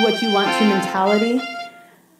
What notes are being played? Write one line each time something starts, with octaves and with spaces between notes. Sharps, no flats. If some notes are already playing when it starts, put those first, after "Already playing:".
Already playing: G5
C4 F4 A4
F5
F5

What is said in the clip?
what you want to mentality,